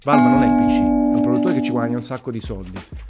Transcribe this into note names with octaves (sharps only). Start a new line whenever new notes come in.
B3 D4 G#5